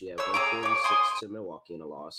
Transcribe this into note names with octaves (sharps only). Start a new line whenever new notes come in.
C#5 E6
G#4 A#5 D6
C#5 D6
G#5 C6 D#6